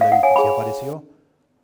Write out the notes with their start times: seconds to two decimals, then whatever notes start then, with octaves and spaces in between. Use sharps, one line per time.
0.01 F5
0.12 F#5
0.23 C#5 G#5
0.31 A5
0.36 G#4 B5